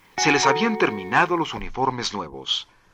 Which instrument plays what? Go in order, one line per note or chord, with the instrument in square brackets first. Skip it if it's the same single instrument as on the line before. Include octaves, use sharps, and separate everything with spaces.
[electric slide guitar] F#4 [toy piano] G#5
[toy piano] A4 A#5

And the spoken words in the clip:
se les habían terminado los uniformes nuevos,